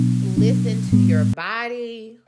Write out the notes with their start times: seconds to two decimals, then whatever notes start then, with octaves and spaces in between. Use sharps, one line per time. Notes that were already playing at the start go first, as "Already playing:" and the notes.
Already playing: B2 F#3 B3 D4
0.37 B2 F#3 B3 D4
0.92 A2 G3 B3